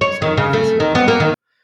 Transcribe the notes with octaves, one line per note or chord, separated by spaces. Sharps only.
C#5
D#3
C#3
A3
D#3
B3
A#3
D#3